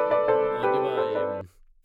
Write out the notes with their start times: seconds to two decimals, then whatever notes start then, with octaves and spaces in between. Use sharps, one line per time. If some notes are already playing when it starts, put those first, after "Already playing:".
Already playing: A4 B4 D5
0.10 B4 D5
0.28 A4 C5
0.63 G4 B4
0.97 A4 C5
1.15 B4 D5